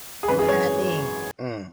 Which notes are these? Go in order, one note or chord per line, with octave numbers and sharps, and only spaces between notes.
G#4
G#1 F#2 E3 B4
G#4
C#5